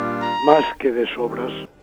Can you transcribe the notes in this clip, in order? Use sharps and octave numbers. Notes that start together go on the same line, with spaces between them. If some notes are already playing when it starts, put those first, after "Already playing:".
Already playing: A#2 G3 D4 F4
A#5
D#3 G3 C4